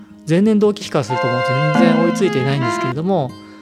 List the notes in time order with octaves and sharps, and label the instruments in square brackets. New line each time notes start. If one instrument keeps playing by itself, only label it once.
[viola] C5 F5 [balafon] A5
[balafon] E3 A3 B3
[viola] G#4
E4 F4